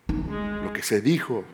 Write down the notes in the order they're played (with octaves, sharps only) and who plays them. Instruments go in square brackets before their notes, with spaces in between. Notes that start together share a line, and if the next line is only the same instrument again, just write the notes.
[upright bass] D#4
[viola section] G#3